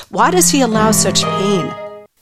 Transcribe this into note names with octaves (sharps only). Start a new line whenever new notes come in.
F3
A1 G#2 C3
G#4 A#4 D#5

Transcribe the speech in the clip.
Why does he allow such pain?